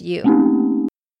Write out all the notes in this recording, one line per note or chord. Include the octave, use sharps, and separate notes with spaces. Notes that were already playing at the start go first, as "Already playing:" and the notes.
A3 A#3 C4 C#4 D#4 G4